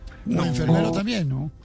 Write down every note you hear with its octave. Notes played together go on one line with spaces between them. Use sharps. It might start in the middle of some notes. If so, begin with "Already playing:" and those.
B2
E3